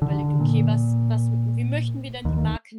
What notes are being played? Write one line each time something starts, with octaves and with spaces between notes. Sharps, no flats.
D3
A#2
D#2